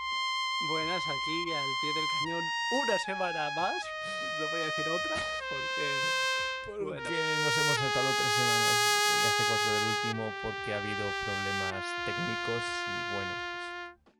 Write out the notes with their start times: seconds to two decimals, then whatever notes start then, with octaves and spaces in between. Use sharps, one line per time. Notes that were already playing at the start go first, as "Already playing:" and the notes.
Already playing: C6
1.46 C6
2.26 A#5
3.04 G#5
3.83 D#5
5.41 C5
6.99 A#4
7.78 G#4
10.14 G4
11.72 F4